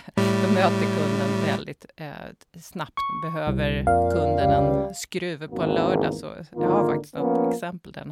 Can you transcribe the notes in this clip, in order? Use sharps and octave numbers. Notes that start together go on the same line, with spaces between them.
A2 G3
C#6
C2
F2 A#2 F5
C#2 G3
G#1 E2 C#3 A#3 F#4
G#1 D3 D#3 A#3 F4
F3 A#3 B3 C#4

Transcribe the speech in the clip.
de möter kunden väldigt eh, snabbt. Behöver kunden en skruv på en lördag så jag har faktiskt ett exempel där en